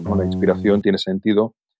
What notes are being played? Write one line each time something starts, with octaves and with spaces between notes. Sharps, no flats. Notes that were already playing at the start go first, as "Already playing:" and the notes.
F#2